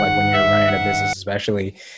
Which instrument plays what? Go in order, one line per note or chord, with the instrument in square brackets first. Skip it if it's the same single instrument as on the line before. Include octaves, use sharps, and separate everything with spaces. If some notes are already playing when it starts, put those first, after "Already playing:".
Already playing: [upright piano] G#2 D#3 [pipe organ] F#5
[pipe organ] E5
F#5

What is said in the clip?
like when you're running a business, especially,